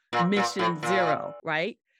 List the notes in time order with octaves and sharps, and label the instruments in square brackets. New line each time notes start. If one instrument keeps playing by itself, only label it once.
[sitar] A#2
A#2
A2
A#2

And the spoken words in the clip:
mission zero, right?